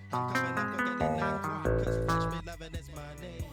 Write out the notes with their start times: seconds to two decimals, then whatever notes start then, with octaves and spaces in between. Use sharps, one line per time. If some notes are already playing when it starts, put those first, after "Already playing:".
0.13 B2
0.35 C4
0.57 G#3
0.79 B3
1.01 D#2
1.22 G3
1.44 D#3
1.65 A1
1.87 A1
2.09 E3